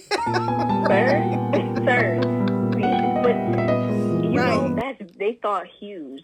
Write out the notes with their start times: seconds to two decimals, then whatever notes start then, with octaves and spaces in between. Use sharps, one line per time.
0.18 A#5
0.26 A#2 A5
0.48 B3 G#5
0.59 G#5
0.69 G3 A5
0.91 A#2 F#5
1.12 A#2 G5
1.33 B3
1.55 G3
1.76 A#2
1.97 A#2 E5
2.18 B3
2.40 G3
2.61 A#2
2.82 A#2 F#5
2.92 G5
3.03 B3 F#5
3.16 D#5
3.25 G3 E5
3.47 A#2
3.58 E5
3.68 B3 D#5
3.89 G#3
4.11 E3
4.32 G2
4.53 B3 B4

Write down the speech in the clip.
sir, sirs, please, but you right. know that's they thought huge.